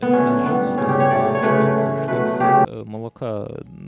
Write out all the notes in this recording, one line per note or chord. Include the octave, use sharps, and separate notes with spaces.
B3
D3 F#3 A3 C#4
A2 G3 B3
C#3 G3 C#4
G4
C#5
C#3 F#3 A3 D5
C#5
C#3 F#3 A3 B4
A2 E3 A3
B2 F#3 A3 B4
C#3 F#3 A3 G4